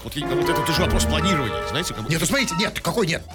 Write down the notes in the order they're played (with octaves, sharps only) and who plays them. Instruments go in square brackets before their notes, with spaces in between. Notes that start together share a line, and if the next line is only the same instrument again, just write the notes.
[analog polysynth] E3 C#4 F4
[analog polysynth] G#4 A#4 D5 [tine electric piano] B5 F#6
[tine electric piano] D#2 A2
E6
[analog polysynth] A#5 E6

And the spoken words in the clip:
Вот, вот это тоже вопрос планирования, знаете? Как бы. Нет, ну смотрите, нет, какой нет?